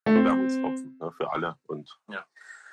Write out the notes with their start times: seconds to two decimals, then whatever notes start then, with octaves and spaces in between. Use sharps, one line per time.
0.06 A3
0.16 C4